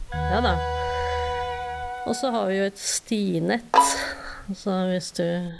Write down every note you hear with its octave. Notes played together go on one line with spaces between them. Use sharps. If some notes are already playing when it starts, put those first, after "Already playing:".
D#2 B4 F#5 G#6
C#3 C4 B5